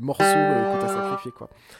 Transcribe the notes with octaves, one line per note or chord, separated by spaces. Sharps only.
G3